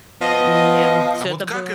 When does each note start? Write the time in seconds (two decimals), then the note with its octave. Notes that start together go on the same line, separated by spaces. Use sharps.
0.21 F3 B3 D#5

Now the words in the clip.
И а вот как было...